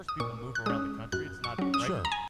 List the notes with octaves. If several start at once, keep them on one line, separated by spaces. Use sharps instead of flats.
D#6
A#2 C#6
F#6
G#3 C#4 D#6
F#2 F#6
C#6
F#3 C#4
D#6
A#5
G#5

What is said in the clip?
as people move around the country, it's not right. Sure.